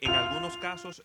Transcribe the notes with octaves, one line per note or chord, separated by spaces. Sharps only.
F4 F7